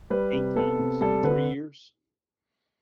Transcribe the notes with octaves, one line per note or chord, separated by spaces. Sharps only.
G3 B4
C3
B3 A4
C3
G3 A4
D3 B4